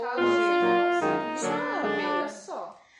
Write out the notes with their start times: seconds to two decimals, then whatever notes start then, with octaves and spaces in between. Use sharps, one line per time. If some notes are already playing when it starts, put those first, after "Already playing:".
0.18 A#2 G#3 F4
0.60 A#2 F#3 A#3
1.00 F#2 D#3 G#3 D#4
1.42 D3 F#3 A#3 D4
1.82 F#2 D3 G#3 D4